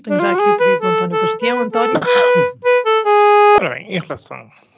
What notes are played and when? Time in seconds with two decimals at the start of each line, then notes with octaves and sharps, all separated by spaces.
0.10 D4
0.20 F4
0.35 F#4
0.39 G#4
0.60 B4
0.81 A4
1.11 A4
1.41 B4
1.72 A4
2.04 B4
2.65 B4
2.85 A4
3.05 G#4